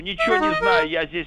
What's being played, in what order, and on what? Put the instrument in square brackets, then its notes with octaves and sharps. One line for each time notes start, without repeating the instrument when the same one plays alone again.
[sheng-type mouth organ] E5
F#4
D#4
D#5
A#4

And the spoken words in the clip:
ничего не знаю, я здесь